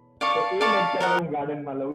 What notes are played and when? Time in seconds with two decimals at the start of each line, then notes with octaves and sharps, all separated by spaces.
0.21 D5 F5 A5 C#6
0.61 D5 F5 A5 C#6
1.00 A#4 D#5 F#5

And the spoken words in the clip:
તો એ લેક્ચર હવે હું ગાર્ડનમાં લઉં.